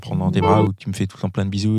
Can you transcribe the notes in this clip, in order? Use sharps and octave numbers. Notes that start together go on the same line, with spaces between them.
D#3
F#3
E4 A4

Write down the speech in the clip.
prendre dans tes bras ou que tu me fais tout le temps plein de bisous